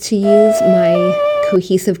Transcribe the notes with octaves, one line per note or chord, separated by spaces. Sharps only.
E5
E5
D5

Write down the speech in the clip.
to use my cohesive